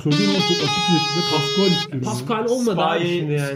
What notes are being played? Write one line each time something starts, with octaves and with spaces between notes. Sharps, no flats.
D4
G#4
G4
G#4